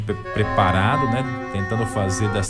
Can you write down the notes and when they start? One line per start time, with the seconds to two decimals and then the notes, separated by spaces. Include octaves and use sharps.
0.09 F#4
0.24 F#4 C#5
0.33 D#5
0.41 C4 C#5
0.58 C4
0.75 C4
0.91 C4 C5
1.08 C4
1.24 F#4
1.41 F#4
1.57 F#4
1.74 C4
1.90 C4
2.07 F#4
2.23 C4 A#4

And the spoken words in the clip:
pre preparado, né? Tentando fazer das